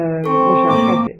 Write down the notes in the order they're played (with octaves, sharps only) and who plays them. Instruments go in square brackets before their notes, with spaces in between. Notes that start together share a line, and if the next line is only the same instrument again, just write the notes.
[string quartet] C4 [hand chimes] A4 C#6
[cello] A2 A#3 [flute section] D6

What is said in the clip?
مشخصه.